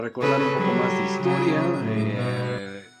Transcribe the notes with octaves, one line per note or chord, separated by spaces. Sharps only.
C#3 A4 B4
F#3 G3
C#3 F#3
A2
B2